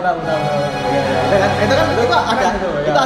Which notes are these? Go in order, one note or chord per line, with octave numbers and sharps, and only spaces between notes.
G2 C#3 C#4 B4 F#5 G#5